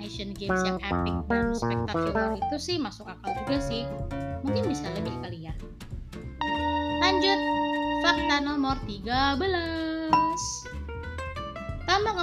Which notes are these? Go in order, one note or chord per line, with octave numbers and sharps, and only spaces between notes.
F#3
F2
A#3
A#2
E3
A3
G5
G5
C#3
C#3
G#2
D3
E3
B2
D4 A#5
B5